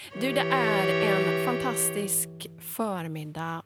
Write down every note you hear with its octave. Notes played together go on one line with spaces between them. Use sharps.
E3 G4 C#5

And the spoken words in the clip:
Du, det är en fantastisk förmiddag.